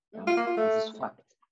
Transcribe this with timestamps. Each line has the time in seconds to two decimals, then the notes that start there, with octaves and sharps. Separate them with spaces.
0.27 F4
0.37 A#3
0.47 F4
0.57 A3